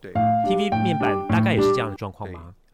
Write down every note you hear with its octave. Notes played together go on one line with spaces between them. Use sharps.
A2 F5
G3 D4
A2 G5
G3 D4
A2
G3 D4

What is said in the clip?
对，TV 面板大概也是这样的状况吗？